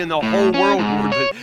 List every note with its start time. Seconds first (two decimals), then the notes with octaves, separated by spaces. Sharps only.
0.23 A2
0.54 C#4
0.79 G#2
1.12 C#5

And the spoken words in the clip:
in the whole world, Lord, but